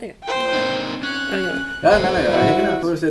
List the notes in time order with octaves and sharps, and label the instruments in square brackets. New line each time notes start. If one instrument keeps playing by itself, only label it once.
[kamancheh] C5 G5
[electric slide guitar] A#3 C4 D#4
[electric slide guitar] C#4 [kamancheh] F#6
[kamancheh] A3 [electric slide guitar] G#4 C5
[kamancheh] E4 F#4